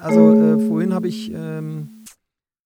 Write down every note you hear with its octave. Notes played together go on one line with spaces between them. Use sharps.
A3 G#4 C#5